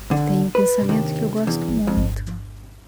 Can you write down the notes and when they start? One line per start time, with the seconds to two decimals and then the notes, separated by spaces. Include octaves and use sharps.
0.11 D3
0.55 B4
0.89 D#2
1.47 E2
1.87 F2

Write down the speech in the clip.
tem um pensamento que eu gosto muito.